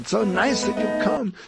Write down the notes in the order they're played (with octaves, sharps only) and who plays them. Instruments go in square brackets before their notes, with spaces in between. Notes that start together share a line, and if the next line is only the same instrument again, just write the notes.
[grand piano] B3
A3
[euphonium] G#3 [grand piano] B3
[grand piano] B3
[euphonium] A3 [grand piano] B3 D#4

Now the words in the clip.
It's so nice that you've come.